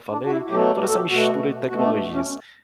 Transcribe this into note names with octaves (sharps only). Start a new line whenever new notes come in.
D4
F#4
E4
B2 F#3 A3 G4
F#4
A4
G4
B2 A3 F#4
B2 A3 F#4
D4
C#4